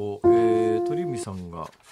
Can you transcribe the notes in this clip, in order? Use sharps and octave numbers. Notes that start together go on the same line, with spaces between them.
F4